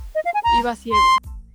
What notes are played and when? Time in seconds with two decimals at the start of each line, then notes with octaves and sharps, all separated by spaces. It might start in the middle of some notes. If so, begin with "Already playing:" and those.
0.15 D#5
0.25 F5
0.34 G#5
0.44 A#5
0.92 C6